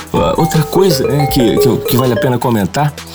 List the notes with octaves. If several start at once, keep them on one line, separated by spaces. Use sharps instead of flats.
A5
G5
A4
G#4
C5
A4
G5
C#5
G#4
A4
C6
D5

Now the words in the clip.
outra coisa né, que, que, que, vale a pena comentar